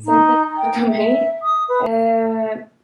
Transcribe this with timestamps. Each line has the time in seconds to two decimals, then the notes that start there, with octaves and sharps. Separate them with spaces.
0.04 D#4
0.57 G5
0.87 E5
1.42 D#6
1.68 B4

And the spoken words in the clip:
centenário também. É,